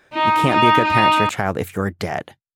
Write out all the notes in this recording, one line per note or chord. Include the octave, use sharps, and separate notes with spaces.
D#4
D#4
D#4